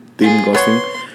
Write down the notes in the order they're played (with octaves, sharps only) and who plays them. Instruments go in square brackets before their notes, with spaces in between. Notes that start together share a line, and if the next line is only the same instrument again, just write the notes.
[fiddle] F4 G#4
[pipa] B3 C#5 [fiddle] C6